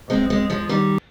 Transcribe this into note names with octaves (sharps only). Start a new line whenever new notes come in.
G#3 C4
G#3 C4
F3 G#3
D#3 G3